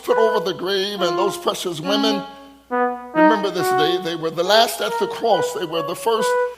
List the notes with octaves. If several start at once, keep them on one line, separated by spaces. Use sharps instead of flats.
B4
F4
C#4
B3
D#4
F#4
G#4
A#4
B4
C#5
B4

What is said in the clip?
put over the grave, and those precious women, remember this day, they were the last at the cross, they were the first